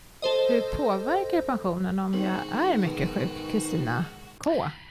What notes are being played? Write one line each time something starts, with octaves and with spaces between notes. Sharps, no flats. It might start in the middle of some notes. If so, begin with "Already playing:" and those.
A4 C5 D#5
G#2 D#3 C4 F#4
B2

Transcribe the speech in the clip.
Hur påverkar pensionen om jag är mycket sjuk, Kristina? K.